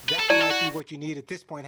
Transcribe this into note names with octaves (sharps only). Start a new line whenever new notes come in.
B4
A4
E4 F#4 D5 A5
A4
F#4